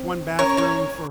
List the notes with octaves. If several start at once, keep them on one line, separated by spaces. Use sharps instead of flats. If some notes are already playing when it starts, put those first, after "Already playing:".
Already playing: C4
C#4 A#4 C#5
A#4 C#5